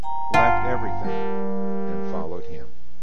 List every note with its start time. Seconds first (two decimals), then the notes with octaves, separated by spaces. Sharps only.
0.03 G5 A#5
0.34 G1 F4 F5 F#5 A5
1.05 G3 A#4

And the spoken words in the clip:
left everything, and followed him.